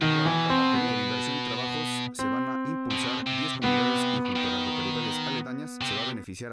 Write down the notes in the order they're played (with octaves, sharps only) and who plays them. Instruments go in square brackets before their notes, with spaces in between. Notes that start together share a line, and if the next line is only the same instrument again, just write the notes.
[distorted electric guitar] B2 [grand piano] D#3
[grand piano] E3
C4
B3
C4
[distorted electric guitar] B2
C3
[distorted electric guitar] C3 [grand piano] B3
[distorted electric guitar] D#3
C3